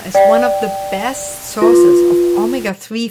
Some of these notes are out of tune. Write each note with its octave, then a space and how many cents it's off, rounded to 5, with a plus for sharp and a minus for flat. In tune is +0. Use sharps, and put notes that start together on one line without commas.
D5 +0 G5 -10
F4 +0 B4 +0